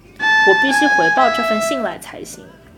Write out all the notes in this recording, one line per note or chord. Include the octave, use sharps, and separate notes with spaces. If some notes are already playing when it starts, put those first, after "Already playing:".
A5
G#5
E5